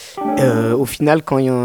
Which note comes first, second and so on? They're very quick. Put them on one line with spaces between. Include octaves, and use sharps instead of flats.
G4 D4 A3 C#4 A4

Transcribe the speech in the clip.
Au final, quand,